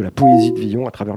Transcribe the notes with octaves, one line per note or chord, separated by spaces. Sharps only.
F5
E4
F#4